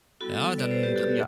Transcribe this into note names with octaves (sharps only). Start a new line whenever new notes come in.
G3 B3 E4 F#4 A4
B4 D5
A4 C5
G4 B4
F#4 A4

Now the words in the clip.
ja, dann, dann ja.